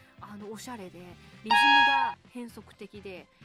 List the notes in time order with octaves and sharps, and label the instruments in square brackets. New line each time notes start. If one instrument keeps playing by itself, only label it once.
[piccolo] G#5 [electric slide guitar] A#5